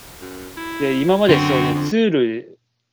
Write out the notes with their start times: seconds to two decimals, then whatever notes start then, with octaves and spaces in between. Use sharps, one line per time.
0.21 F#2
0.57 E4
1.29 F#2 D3 C4 F#4
1.75 F2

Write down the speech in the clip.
で、今までそのツール、